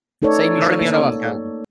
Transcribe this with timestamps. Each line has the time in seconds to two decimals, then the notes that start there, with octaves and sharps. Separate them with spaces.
0.22 A3 D#4 A4 B4 C#5 D5
0.81 A#3